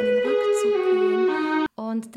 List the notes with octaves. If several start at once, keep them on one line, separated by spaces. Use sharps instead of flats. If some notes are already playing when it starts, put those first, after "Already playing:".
Already playing: B4
G#4
F#4
D#4